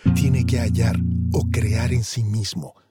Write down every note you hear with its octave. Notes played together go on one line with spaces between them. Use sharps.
F2 A#2 F3 C4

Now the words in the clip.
tiene que hallar o crear en sí mismo